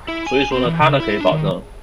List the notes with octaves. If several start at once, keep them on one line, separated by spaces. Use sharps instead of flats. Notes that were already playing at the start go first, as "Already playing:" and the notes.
E4
G#5
C4
E3
C#3
E4
D4
D#3